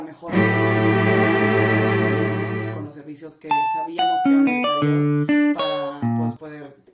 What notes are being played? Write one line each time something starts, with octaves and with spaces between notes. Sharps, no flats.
A2 F#3 A3 E4 G4
A5
F#5
C#4
B3
D5
D3
D4
C#5
A#2